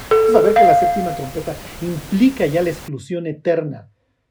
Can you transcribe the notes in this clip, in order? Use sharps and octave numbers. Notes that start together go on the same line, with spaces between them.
A4
F5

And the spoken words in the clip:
Vamos a ver que la séptima trompeta implica ya la exclusión eterna.